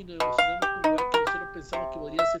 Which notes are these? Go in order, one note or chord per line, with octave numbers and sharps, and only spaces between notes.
B2
F5
G4
D#4
B3
A#4
G4
C3
E5